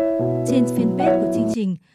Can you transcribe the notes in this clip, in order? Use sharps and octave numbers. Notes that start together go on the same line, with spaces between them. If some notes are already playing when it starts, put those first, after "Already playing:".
Already playing: E4 C#5 E5
B2
B3
F#3
F#5
E4 C#5 E5
A2